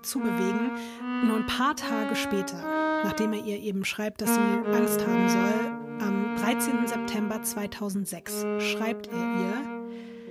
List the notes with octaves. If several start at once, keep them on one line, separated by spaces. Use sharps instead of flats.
A#3
B3
C#4
D#4
A#3
G#3
A#3
A#3
G#3
A#3